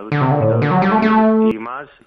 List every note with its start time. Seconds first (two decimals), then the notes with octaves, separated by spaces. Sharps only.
0.12 D3
0.21 C3
0.31 D3
0.40 A2
0.51 A#2
0.62 D3
0.71 F#3
0.82 G3
0.92 A3
1.02 A3